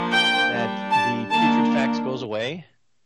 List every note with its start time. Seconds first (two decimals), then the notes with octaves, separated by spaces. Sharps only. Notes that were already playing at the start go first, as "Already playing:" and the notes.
Already playing: F3 A#3 D4
0.13 G5
0.53 G3 D4
0.91 A5
1.31 D#3 A#3 D4 A5